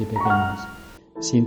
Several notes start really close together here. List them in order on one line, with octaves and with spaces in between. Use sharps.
A#5 C#6 F#5 F6